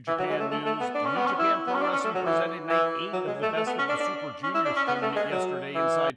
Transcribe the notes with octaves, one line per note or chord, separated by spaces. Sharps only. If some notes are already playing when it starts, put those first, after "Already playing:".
E3
F#3
G#3
A3
A3
A3
B3
D4
C#4
B3
C#4
E4
B3
C#4
D4
C#4
A3
F#3
E3
E3
F#3
G#3
A3
A3
B3
C#4
D4
D4
C#4
E4
D4
C#4
B3
A3
G#3
F#3
E3